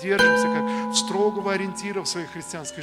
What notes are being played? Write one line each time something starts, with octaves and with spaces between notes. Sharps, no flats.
A3 B4 G#5 B5 F#6 G6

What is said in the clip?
держимся как строгого ориентира в своей христианской